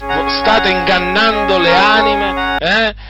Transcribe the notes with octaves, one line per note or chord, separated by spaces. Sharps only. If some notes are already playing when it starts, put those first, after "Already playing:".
Already playing: C#4 G#4
F#5 A#5
G#5 C#6
F#5 A#5
C#4 G#4 D#5 G#5
C#5
A#4
A#4
C#5
F#5 A#5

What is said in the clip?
state ingannando le anime, eh?